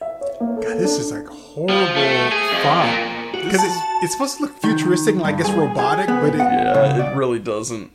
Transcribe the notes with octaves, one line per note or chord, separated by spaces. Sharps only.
E5
C#5
A#3
A4
A4
D4
F3
A3
G#4
F2
A#2
F#4
A5
D#3
G2
G#4
G#4
B3
F#5
C#3
D5